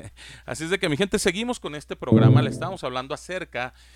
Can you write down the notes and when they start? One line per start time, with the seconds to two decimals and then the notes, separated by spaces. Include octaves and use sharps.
2.12 A2
2.17 B2
2.22 C3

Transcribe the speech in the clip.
Así es de que, mi gente, seguimos con este programa. Le estamos hablando acerca